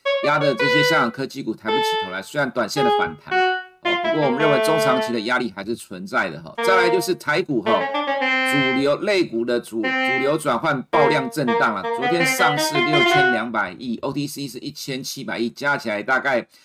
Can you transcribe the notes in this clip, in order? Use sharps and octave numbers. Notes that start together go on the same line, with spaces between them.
C#5
D5
C#5
B4
A4
G#4
F#4
F4
E4
A#3
A3
A#3
A3
C#4
D4
C#4
C4
C4
A#3
A#3
A#3
B3
C4
B3
D#4
F4
F4
F4
F#4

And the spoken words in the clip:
压的这些香港科技股抬不起头来。虽然短线的反弹，哦，不过我们认为中长期的压力还是存在的哈。再来就是台股哈，主流类股的主主流转换爆量震荡了。昨天上市六千两百亿，OTC 是一千七百亿，加起来大概